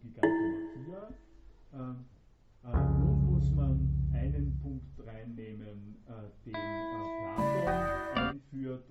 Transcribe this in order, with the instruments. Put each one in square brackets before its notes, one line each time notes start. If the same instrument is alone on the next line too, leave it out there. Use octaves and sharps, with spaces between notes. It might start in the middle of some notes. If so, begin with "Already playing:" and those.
[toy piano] E4
[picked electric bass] C2 F2 C#3
[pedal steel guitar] E4
[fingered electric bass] C#3 G3 A3 [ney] D5 [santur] B5
[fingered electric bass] F1 [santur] F#4 G5 D#6
[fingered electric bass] D#1 A3 A#3 [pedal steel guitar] D5 F5 F6